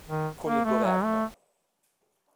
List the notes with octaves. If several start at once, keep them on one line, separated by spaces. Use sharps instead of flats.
D#3
A#3
A3
F#3
A3